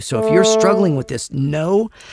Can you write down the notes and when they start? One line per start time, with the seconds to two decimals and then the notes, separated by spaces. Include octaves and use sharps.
0.13 A3